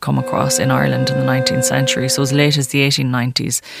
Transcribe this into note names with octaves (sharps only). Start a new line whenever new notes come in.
B3 C5